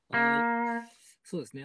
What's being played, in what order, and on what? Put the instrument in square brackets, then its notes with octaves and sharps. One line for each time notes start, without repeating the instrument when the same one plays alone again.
[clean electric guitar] A#3